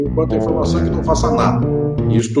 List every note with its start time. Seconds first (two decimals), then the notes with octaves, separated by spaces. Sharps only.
0.06 B1
0.30 A2
0.48 F2
0.64 E2
0.90 C#2
1.07 A#1
1.23 A#3
1.42 B2
1.62 D3
1.98 A#2